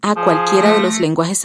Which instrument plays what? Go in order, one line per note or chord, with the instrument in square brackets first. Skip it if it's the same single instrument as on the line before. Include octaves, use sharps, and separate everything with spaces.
[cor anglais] F3 [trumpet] G#4
[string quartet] A3 A#6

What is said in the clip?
a cualquiera de los lenguajes